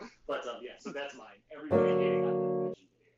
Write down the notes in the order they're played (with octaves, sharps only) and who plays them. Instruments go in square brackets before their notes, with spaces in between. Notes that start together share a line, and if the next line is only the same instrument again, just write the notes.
[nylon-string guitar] D3 F#3 A3 A#3 D5